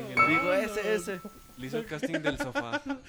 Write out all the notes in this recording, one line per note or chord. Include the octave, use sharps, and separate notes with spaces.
E6 C#7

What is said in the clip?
el- Digo, ese, ese. Le hizo el casting del sofá.